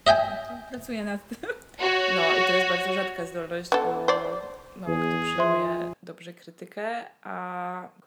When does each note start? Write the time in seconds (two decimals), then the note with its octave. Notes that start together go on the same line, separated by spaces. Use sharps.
0.07 D#5 E5 G5 G#5
1.80 F#4 C#5
3.72 B3 A4
4.08 C5 D5
4.87 E2 G#4
5.38 F3 C5 E5 C6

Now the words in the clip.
Tak, pracuję nad tym. No i to jest bardzo rzadka zdolność, bo mało kto przyjmuje dobrze krytykę, a